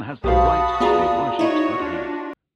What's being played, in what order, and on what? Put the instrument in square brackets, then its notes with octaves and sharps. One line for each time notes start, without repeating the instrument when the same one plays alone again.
[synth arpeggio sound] B1 [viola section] F#4 A5 B5 [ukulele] G4 C5 F5 [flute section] D#6
[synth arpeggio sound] B3 F4 G#4 [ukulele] D5 F5 A#5
[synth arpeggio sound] D#4 E4 [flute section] F#4 [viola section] C#5
[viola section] D4 [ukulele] F4